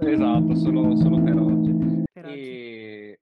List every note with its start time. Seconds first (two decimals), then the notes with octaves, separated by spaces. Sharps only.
0.02 D#4
0.18 A3
0.35 E3
0.51 C4
0.67 D#4
0.84 A3
1.01 E3
1.17 C4
1.33 D#4
1.49 A3
1.66 E3
1.82 C4